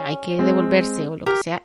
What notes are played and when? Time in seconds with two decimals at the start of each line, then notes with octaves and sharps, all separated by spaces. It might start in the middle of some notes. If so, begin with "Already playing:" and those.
Already playing: G3 C#4
0.39 G#3 C4
1.26 G4 A#4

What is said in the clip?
hay que devolverse o lo que sea,